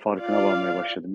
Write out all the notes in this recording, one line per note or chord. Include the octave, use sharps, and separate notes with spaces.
F4 D5 F5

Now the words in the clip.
Farkına varmaya başladım.